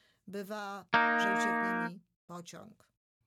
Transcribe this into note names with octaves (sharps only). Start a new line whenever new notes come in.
A#3 D#4